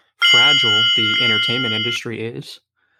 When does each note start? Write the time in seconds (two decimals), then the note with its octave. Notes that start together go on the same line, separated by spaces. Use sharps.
0.22 F6 C7 F#7
1.14 F6 C7 F#7